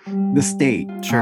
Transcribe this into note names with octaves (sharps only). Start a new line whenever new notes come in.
G3
F4